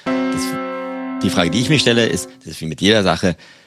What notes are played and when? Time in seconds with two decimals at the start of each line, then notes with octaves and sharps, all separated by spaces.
0.06 F#3 C4 E5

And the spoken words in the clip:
Das, die Frage, die ich mir stelle, ist, das ist wie mit jeder Sache,